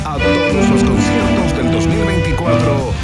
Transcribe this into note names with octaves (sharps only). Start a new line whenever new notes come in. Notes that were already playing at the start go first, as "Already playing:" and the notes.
D4 B4 D5
G3 A#3 B3 G4
A#3 B3 D4 E4
E3
B4
A#2 E3 B3 D5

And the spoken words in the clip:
a todos los conciertos del 2024